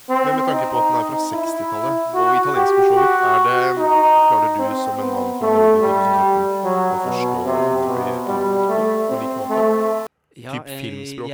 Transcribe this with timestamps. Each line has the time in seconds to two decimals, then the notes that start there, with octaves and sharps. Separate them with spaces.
0.09 C4
0.51 D#4
1.32 E4
2.14 F#4
2.55 G4
2.95 F#4
3.77 D#4
4.59 C4
5.00 B3
5.41 A3
5.82 G3
6.64 F#3
7.04 B2
7.45 C3
7.86 B2
8.27 G3
8.68 A3
9.09 C4
9.49 A3